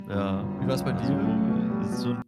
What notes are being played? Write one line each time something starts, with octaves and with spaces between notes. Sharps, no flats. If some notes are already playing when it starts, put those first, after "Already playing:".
Already playing: G3
F#2
G1
C#2 F#3
C#2
C#4
A3
B2
G3
B2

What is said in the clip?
ja. Wie war es bei dir? also, ist so ein